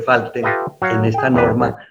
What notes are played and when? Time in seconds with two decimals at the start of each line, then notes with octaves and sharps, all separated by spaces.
0.43 F4 G4 A4 B4 D#5 E5
0.82 F#3 C#5 F5
1.14 G#4 G5
1.34 E2 C3 B4
1.60 C2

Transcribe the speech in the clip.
falten en esta norma